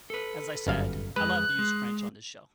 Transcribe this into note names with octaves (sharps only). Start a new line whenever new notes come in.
A4 B4
G1 F#2 F5
F2 G#3 B4 F#6
G#3